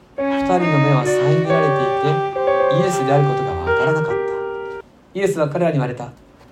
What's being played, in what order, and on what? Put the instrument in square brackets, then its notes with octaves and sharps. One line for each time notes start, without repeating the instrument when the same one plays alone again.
[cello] C#4 [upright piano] C#5
[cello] D#4
[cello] F#4 [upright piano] D5
[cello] G4 [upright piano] C#5
[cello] G4 [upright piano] C5
[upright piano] C#5
C5
[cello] G4
[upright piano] A#4
G4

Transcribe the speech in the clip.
2人の目は遮られていて イエスであることが分からなかった。イエスは彼らに言われた。